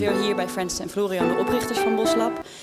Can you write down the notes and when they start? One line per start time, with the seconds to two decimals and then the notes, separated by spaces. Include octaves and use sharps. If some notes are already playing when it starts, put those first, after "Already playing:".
0.07 B3 F#4 A4 A5
1.20 B3 F#4 A4 A5
1.49 A4 A5
1.77 G4 G5
2.05 E4 E5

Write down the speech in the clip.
weer hier bij Francis en Florian, de oprichters van Boslab.